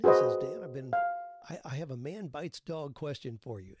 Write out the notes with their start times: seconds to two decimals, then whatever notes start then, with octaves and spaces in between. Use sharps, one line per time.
0.04 F#4 G#4 B4 C5 D#5
0.93 F5